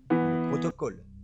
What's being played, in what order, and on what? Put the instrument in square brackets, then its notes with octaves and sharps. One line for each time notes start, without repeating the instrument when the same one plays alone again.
[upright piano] E3 B3